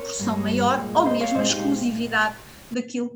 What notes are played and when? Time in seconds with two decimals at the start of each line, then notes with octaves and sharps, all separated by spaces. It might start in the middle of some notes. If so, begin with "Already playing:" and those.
Already playing: A#4 C#5
0.19 G2 G3 A#3
0.77 A#2 G#3
1.06 C5 D#5
1.21 C#5 F5
1.35 A#2 G#3 C5 D#5
1.50 D#4 G4